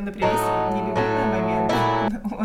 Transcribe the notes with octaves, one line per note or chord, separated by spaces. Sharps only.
A2 F#3 A3 D#4
A2 F#3 A3
A#2 F#3 A3 E4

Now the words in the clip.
например, есть нелюбимые моменты у